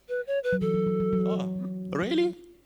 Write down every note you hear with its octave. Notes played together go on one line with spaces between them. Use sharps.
B4
C#5
B4
F#3
E3 A4
F#3
F#3
F#3
F#3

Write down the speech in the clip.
Oh, really?